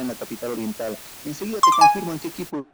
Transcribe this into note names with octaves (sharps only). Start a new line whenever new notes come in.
C6
D6
G#5